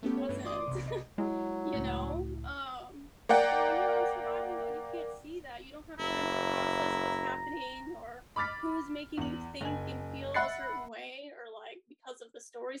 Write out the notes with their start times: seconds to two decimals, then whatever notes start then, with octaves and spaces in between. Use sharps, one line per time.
0.03 A3 B3 C#4 G4 A4
0.17 C#5
0.29 G2 E3
0.45 D5 C6 D6 D#6
0.68 B1 C3
0.88 D#5
1.18 F#3 G#3 E4
1.74 C#2 A2
3.29 A#3 D5 F#5 G5
5.99 F#1 E4 A#5
8.36 B5 D6 F6 A6 B6
9.18 E2 F#7
9.61 F#1 G#5
10.34 E5 F#5 B5 F#6 A6 C7